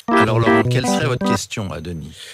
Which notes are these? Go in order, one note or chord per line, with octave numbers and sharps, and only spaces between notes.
A#3 E4 G4
A#2
A#3 E4 G4
B2
G3 B3
B2
G3 B3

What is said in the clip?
Alors Laurent, quelle serait votre question à Denis?